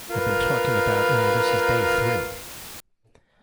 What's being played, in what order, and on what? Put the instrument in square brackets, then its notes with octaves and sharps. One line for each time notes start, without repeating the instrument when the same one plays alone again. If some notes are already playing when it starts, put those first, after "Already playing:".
[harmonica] F4 A#4 B4